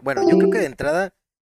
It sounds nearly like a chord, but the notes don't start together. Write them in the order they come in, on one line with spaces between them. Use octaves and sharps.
G4 F4 E4 F#3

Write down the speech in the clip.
Bueno, yo creo que de entrada,